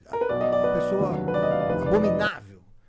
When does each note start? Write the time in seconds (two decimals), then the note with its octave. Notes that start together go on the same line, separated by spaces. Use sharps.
0.13 A#4
0.21 B4
0.29 B1 B2 F#3 D5
0.41 D#5
0.52 D5
0.64 B4
0.99 F1 D#2 D3 F#3
1.28 B4
1.34 D5
1.43 D#5
1.51 F5
1.60 D5
1.69 F1 F2 D#3 B4
1.86 D5
2.04 D#5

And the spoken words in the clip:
Uma pessoa abominável,